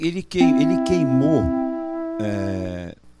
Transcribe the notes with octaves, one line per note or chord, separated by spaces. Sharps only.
C4 E4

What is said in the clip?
ele, quei- ele queimou, é,